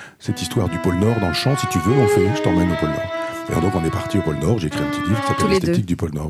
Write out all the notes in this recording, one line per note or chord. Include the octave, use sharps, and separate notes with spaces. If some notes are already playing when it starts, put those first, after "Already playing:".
B3
E4
F4
F#4
G#4
D#4
E4
E4
F#4
E4
D4
C#4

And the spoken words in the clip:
cette histoire du pôle Nord dans le champ, si tu veux, on le fait. Je t'emmène au pôle Nord. Et donc on est parti au pôle Nord. J'ai écrit un petit livre qui s'appelle. L'esthétique du pôle Nord.